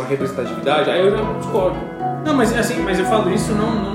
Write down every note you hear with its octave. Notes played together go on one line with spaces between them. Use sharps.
F#2 D#5
E3 E5
B3 D#5
C#3 C#5
A4
F#2 B4
E3 A4
B3 G#4
C#3 F#4
F#2 D#4
E3 C#4
B3 E4
C#3 F#4
E2 G#4
E4
D#4
G#3
D#4
E4